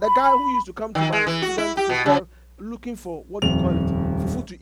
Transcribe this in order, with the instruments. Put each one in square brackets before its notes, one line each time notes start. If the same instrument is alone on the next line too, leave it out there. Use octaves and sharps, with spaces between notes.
[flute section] B5
[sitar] D#3
G#3
E3
F#4
E4
G4
B2
C#3
[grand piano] D#1 F2 F7